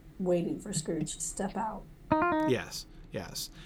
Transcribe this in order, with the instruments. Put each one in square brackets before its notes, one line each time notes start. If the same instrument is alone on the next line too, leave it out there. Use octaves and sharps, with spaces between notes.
[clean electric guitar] D#4
F4
D#4